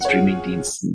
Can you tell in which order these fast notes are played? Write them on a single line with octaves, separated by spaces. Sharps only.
F#5 C#5 G#4 F4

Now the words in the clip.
Streaming-Diensten,